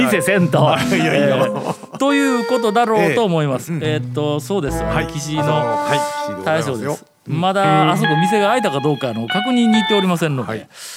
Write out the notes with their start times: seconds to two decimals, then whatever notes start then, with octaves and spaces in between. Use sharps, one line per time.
0.12 C5
0.40 C3
0.54 C#3
0.68 E5
0.81 B3
0.99 F5
1.17 G#3
1.38 C5
2.09 A#4
3.84 B2
4.67 A#1 E3
5.35 D4
7.64 D#3
8.04 G#5
9.30 F#5
9.74 A4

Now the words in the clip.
店せんと。ということだろうと思います。えーっとそうです。わね、はい。岸の大将です。まだあそこ店が開いたかどうかの確認に行っておりませんので、はい。